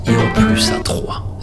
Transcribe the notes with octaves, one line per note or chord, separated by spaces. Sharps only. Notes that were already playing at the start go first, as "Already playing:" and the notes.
F3 A#3
G4 G#4 C5
G2 A3
E2
G3 F#4